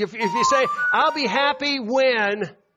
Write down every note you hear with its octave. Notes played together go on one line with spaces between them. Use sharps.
A#5
C6
D6
D6
F#6
A#5
C5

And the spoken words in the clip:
If, if you say, I'll be happy when,